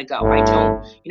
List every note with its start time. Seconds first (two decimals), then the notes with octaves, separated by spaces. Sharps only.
0.21 G1 A2